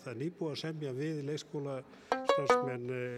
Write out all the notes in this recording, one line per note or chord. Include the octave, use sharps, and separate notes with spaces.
C4
C#5
B3